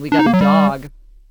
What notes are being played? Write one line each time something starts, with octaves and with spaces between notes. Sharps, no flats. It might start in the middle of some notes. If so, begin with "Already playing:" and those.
D4
D#4
A#3
F#3
G3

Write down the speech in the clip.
We got a dog.